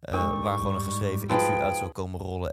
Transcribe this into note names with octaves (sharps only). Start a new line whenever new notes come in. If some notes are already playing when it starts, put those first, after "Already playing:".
G#2 G3 D4 A4 A#4 C#6
F3 D#4 F#4 G#4 B4 G5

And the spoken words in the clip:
waar gewoon een geschreven interview uit zou komen rollen.